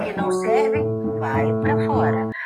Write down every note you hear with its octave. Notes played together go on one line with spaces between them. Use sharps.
F#3
A3
A2
A2
A2
A2
A2